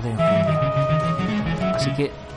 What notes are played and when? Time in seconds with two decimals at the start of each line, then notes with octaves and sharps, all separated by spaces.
0.19 E3 E5
0.27 F#3
0.36 E3
0.47 D#3 D#5
0.62 C#3
0.76 C#3
0.90 D#3
1.03 E3
1.19 F#3
1.28 A3
1.32 G#3
1.46 E3
1.61 F#3 E5
1.81 C#3